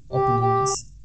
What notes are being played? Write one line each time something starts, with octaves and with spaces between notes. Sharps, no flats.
G4
G4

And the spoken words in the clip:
opiniones